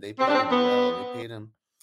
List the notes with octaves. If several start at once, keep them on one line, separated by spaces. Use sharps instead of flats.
C4
D4
C4
B3